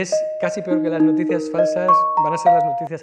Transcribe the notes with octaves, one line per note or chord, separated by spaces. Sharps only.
D#5
D#5
D#4
D#4
A#4
D#5
C#6
A#5
F5